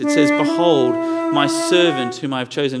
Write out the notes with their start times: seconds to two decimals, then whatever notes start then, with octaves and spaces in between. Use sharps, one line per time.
0.02 D4
0.47 E4
1.84 F#4